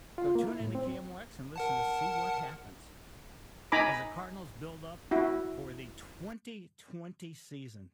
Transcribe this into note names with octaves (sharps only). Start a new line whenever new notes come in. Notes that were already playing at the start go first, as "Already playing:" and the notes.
F4
A#3
E4
A2
C4
A#4 F#5 A5
D#4 G#5 A#5 B5 D6
E4 F#4